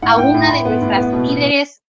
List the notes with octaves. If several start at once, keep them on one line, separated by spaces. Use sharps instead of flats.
A2 F#5
A2 G5
A2
C6
A2 B5
B3
A2
B3
B2
B2